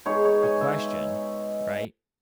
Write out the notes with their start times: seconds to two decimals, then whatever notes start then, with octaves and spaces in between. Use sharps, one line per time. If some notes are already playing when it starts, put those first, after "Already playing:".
0.05 B2 G#3 D#4 C#5
0.25 C#5
0.43 G#5
0.61 E5